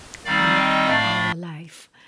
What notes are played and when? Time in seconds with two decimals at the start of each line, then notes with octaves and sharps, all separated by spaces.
0.25 D#3 G3 C4 D#4 D5 F5
0.55 D#5 G5
0.86 A2 A3 D4 D5 F5